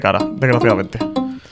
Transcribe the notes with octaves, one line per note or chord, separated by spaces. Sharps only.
D#4
D#4
F4
D#4
D#4
C4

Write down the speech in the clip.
cara, desgraciadamente